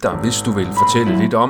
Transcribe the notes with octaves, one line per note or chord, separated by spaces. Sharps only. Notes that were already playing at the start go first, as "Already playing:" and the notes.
G#1
C2
A#2 B5
F#3 E4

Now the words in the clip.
dig, hvis du vil fortælle lidt om,